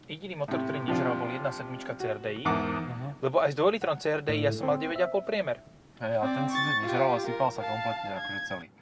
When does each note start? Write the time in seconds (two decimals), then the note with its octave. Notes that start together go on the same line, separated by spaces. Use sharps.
0.48 A2 C3
0.88 C3 F3 D4 F4
2.00 F#4
2.45 E2 G#2 A#4 F#5 A5 D6
3.82 F#5
4.29 A2
4.63 C4
4.96 E5
6.22 C4 D5
6.50 C#6 A6
6.83 F4 G4
7.27 A#4
7.60 F5 A5
8.17 G#6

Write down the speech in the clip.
jediný motor, ktorý nežeral, bol 1.7 CRDI, Uh-huh. lebo aj s 2 litrom CRDI ja som mal 9,5 priemer. Hej, a ten síce nežral, ale sypal sa kompletne akože celý.